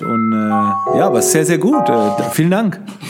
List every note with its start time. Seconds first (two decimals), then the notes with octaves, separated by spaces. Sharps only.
0.02 E6 C7
0.50 G5 C#6
0.86 F#4 G#4 B4 E5 F#5
1.10 F#4
1.72 D5 F5 G#5 A5 C6 D#6